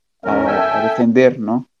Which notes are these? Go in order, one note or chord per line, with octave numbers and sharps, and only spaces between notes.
E2 C#4 A#4
A4 E5 G5 G#5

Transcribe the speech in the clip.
a- defender, ¿no?